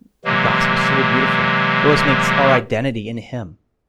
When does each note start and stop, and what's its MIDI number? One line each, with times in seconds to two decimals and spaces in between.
0.25 2.56 48
0.25 2.56 52
0.25 2.56 54
0.25 2.56 56
0.25 2.56 58